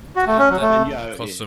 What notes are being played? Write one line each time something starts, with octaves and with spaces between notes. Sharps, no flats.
F#4
A3
C#4
F#3
A3